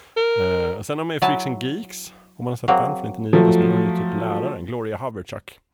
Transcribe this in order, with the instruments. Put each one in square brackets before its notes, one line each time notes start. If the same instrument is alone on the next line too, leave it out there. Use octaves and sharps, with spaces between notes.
[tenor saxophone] A#4
[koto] F#3 E4 E5 G#5 A5
F#3 A#3 C4
[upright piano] F3 F#3 A3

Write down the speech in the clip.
eh, sen har man med Freaks and Geeks. Om man har sett den från 99. Där spelar Mm. hon ju typ läraren. Gloria Haverchuck.